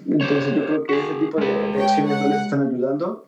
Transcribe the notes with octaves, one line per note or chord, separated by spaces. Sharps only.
G4 C5 C#5
F#4 G#4
G#3 B4
C#5 G5
F#5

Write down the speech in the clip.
Entonces yo creo que ese tipo de, de, acciones no les están ayudando.